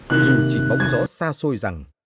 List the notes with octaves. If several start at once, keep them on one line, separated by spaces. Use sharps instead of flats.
C3 D#3 A#3 F#6
G#6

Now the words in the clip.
dù chỉ bóng gió xa xôi rằng